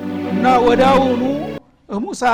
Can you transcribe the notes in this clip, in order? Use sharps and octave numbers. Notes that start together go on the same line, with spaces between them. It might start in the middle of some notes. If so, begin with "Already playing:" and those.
Already playing: G2 F#3 B3 D4
B4
E2 D3 A3 C#5